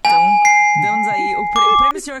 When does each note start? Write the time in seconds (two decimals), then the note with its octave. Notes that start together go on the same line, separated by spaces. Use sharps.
0.05 G#5
0.45 C7
1.56 D6